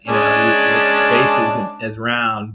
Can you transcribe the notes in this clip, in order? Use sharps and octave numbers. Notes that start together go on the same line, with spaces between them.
G#3 C#4 D4